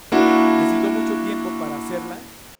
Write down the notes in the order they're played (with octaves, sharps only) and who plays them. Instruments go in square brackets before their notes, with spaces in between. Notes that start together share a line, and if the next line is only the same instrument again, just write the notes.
[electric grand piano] A#3 D4 E4 F#4